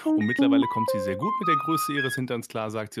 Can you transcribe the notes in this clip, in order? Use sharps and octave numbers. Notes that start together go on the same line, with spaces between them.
D#4
A#6
C#4
B5
C5
C6
D#6
G#6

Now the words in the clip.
Und mittlerweile kommt sie sehr gut mit der Größe ihres Hinterns klar, sagt sie.